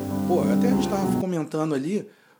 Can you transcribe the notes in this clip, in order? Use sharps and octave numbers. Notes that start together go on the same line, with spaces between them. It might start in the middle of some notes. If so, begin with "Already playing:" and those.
Already playing: G2 D3 G3 C4
G2
D3 G3 C4
C#2
B2 F#3